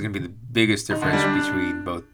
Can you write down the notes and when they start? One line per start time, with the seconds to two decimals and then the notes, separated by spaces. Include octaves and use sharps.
0.91 D#4
1.02 D3
1.13 G3
1.24 D4
1.35 D4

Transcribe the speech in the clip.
going to be the biggest difference between both